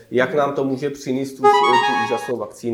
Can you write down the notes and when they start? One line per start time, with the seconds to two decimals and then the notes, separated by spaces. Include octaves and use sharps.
1.44 G#4
1.53 B5
1.63 C#6
1.73 A#5
1.82 G#5